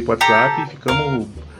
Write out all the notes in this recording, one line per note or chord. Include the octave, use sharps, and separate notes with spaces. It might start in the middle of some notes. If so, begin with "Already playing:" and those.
G4 A4 A#5
A#4 F5